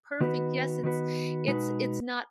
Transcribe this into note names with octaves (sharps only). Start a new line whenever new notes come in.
D#3 B3 F#4 B4
D#3 B3 F#4 B4
B2 G#3 D#4 F#4 B4